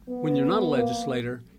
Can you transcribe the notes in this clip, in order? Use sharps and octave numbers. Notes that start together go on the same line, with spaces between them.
B3
A#3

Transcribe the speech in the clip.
when you're not a legislator,